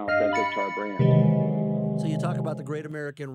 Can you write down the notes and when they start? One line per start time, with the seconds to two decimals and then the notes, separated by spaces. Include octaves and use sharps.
0.08 G2 D#5 F5 F6
0.33 B5 A6 C#7
0.99 C3 D#3 E3 F#3 G#3